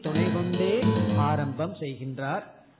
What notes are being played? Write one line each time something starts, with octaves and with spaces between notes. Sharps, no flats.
G#2
A2
B2
A2
A2
G#2
G#2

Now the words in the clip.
துணை கொண்டே ஆரம்பம் செய்கின்றார்.